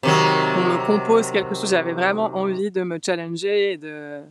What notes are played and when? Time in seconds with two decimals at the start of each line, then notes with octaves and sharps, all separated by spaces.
0.03 C3 D#3 F#3